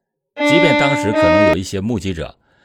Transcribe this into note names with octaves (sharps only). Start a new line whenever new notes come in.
D4
D#4